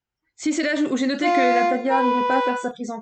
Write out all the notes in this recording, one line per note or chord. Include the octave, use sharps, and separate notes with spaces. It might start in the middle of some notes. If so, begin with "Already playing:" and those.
F4
B4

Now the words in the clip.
Si, c'est là où j'ai noté que Natalia arrivait pas à faire sa prise en